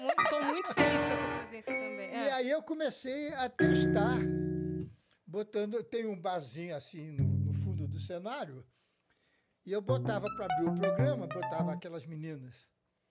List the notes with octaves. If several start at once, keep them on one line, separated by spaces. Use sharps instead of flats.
D6 D#6 A#6 B6 D7
F#1 B1 E2 D4 D5 B6
C4 C#7
E2 D3 F3 D#4 F#4 G#6
G2 C#3
B2
C2
E6
F#5
F3
D5
C3
D#5
A5
F3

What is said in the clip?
Muito, tô muito feliz com essa presença também. E É. aí eu comecei a testar, botando. Tem um barzinho assim no, no fundo do cenário, e eu botava para abrir o programa, botava aquelas meninas